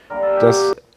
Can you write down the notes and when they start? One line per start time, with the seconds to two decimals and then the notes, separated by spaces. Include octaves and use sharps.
0.10 D3 G3 A#3 D4 A#4
0.23 A4
0.36 G4
0.49 F#4